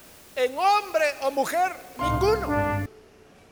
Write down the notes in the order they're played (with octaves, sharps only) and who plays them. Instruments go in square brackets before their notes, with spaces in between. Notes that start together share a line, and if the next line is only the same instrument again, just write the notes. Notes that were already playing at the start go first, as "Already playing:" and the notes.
[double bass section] C2 A2 [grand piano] F5 C6
[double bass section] G#1 G2 [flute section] D4